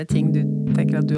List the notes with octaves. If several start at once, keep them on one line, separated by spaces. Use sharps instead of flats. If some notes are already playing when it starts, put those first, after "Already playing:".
D3 G#3 B3
D3 G#3 B3